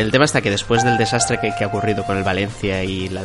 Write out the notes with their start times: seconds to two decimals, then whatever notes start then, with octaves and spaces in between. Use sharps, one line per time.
0.77 G5
1.20 F5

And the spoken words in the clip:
El tema está que después del desastre que, ha ocurrido con el Valencia y la